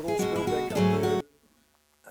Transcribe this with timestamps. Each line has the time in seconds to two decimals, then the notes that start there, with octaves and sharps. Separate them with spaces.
0.08 G#4
0.19 B2 G#3 F#4
0.36 E4
0.47 F#4
0.70 A4
0.75 G#2 F#3 A3 G#4
1.03 F#4